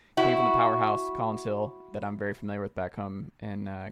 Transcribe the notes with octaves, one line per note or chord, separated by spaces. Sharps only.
E4 F#4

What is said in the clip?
came from the powerhouse Collins Hill that I'm very familiar with back home in uh,